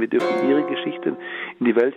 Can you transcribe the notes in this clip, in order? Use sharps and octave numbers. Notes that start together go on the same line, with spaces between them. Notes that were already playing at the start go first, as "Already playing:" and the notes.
F#3 F4 C5 C#5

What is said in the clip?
wir dürfen ihre Geschichten in die Welt